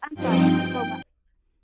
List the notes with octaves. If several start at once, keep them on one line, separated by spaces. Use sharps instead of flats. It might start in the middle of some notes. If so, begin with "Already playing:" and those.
G2 F3 C4 D#4 G5